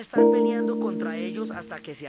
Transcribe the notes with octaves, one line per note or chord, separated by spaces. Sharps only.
A3 D4 E4 A#4